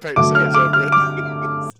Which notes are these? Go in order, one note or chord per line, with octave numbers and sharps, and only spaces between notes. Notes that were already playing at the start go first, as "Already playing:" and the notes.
D3 F#3 A3 D6
F6
D6
F6
D6